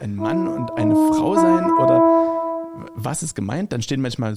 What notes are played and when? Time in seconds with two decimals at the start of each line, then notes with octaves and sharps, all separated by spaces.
0.20 E4
0.78 D#4
1.36 E4
1.64 E4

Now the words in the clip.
ein Mann und eine Frau sein oder was ist gemeint? Dann stehen manchmal